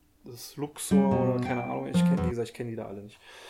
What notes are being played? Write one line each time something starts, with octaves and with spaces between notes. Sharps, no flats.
G3
B2
G5
F3
E2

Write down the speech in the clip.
Das ist Luxor oder keine Ahnung. Ich kenn, wie gesagt, ich kenne die da alle nicht.